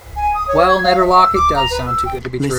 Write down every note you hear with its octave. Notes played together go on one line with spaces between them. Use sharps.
G#5
D#6
C#5
G#6
F5
E5
E6
D6
A#5
B4
E6
G5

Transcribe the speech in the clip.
Well, Nederlok, it does sound too good to be Listen true.